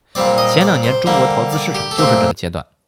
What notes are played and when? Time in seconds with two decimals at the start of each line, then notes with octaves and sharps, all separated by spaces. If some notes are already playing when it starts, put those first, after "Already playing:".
0.15 A#2 G3 C4 D5
0.38 D#5
0.61 D5
0.83 C5
1.06 D3 G3 A#3
1.53 D5
1.75 G4
1.91 A4
1.98 A#2 A3 C4 G4